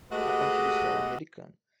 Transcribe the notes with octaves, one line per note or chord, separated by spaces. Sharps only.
G#3 A3 F#4 G4 B4 D#5